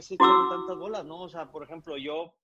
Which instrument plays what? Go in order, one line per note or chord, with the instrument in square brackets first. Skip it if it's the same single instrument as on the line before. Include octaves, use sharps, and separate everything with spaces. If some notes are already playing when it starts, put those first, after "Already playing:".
[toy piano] E4 F#4 F#5 D6 E6